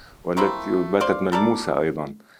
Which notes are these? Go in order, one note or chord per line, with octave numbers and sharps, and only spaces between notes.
A3 A#3 C4 E4
C5 D5 F5
G3 A4 A#4 D5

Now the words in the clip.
والتي باتت ملموسة أيضا.